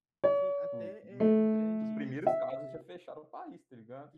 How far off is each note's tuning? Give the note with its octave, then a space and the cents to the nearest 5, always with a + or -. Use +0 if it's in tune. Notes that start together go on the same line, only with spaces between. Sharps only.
C#5 +40
A3 -15
E5 -10